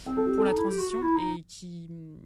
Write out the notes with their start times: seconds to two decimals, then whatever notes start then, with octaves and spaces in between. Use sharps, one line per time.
0.06 C4 G5
0.17 A4
0.26 G4
0.38 A4
0.47 D#4
0.57 E4
0.68 G4
0.79 F#4
0.89 F#4
1.02 E4
1.16 D#4